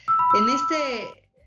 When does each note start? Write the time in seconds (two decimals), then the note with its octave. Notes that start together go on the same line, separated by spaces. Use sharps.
0.08 E6
0.19 B5
0.30 E6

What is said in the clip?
en este,